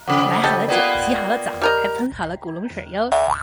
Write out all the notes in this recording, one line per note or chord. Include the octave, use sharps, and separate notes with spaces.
F2 C#3 F#5 D6 D#6
G4 A4 D#5
A#3 B3 F4 D5 G5 G#6
G3 A#4 D#5